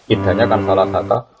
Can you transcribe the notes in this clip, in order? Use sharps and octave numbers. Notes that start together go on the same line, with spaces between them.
G2 C3